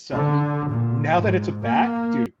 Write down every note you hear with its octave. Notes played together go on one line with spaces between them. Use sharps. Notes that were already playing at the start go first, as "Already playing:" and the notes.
D3
A#2
G#2
A#3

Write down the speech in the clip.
sell it. Mhm. Now that it's a back, dude,